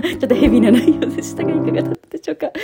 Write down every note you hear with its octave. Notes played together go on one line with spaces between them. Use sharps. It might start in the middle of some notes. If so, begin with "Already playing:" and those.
Already playing: G#2 C4
G#2 E3 G3 C#4 G4
C3 E3 G3 C#4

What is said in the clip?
ちょっとヘビーな内容でしたが、いかがだったでしょうか？